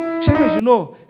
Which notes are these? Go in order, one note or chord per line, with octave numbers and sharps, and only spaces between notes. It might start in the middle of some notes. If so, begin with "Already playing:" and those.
Already playing: E4
D4
D#4